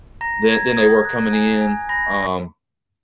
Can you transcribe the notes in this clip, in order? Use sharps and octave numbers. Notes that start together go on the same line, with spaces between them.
A#5 A#6
A#5 G#6
D#6 G#6
F#6
G#5
G#5
B5 A#6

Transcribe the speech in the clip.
than, than they were coming in. Um,